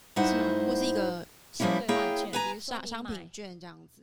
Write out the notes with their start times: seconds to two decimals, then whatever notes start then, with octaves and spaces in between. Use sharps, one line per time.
0.16 G2 D#4 E4 C5 F#5
1.60 F3 G3 A#3 C#4 E4
1.88 A#3 E4 G#4 C#5 G5
2.33 B4 G#5 A#5